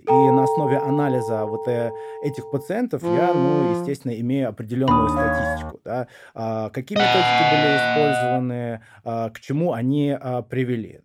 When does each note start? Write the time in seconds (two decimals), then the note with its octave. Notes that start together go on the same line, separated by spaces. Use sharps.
0.07 A4 G5 A#5
3.04 F3
4.88 D#2 D4 B5 D#6
5.17 C#5 F5
6.96 D#5 F#5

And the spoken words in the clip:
И на основе анализа вот э, этих пациентов я, ну, естественно, имею определенную статистику. Да? А, какие методики были использованы, а, к чему они а, привели.